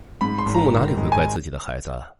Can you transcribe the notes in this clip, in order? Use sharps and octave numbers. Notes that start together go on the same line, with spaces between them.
G#2 B5
C6
G#1
A#5
D#3
G#3
G#5